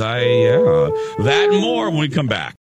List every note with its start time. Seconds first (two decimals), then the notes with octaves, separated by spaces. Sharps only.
0.16 G#2 G#3 B4
0.87 A4
1.23 G#4
1.59 E2 D3 A3 E4